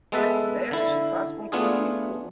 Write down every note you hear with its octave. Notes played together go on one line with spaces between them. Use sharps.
G#3 B3 A4 B4 E5
D3 E4
A3 B3 D4 F4 G#4